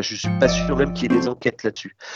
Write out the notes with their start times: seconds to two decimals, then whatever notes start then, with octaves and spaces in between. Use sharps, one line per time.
0.24 G#2 F3 G5 C#7
0.44 G1 D5 D#5 E6
1.10 A3 C4 F#4 C5 C#6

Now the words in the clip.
Je suis pas sûr même qu'il y ait des enquêtes là-dessus.